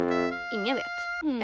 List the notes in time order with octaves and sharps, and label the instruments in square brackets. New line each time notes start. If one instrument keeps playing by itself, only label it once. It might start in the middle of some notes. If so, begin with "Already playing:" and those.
Already playing: [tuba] F2
[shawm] E5
F5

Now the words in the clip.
ingen vet. Mm.